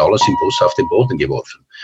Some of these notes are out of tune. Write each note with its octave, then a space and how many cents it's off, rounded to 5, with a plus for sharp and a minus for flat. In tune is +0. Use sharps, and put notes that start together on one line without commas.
A#5 +45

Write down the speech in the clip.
alles im Bus auf den Boden geworfen,